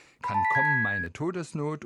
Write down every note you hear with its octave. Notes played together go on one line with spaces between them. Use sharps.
B5
A5
B6
G#6
G#6